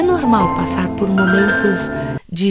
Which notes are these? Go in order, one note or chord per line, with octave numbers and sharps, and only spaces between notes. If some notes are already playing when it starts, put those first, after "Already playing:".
Already playing: F2 F3 G5
D3
F2 A5
C4 C6
F2
F3
A2
C4
A2 F6
G6
A3
A6
C4 G6
A3
D2
C3